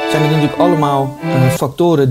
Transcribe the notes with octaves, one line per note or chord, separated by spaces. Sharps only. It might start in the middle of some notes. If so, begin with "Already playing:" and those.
Already playing: E4 A4 D5 F#5 A5
D4
E3 E4 G4 C5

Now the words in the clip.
zijn er natuurlijk allemaal factoren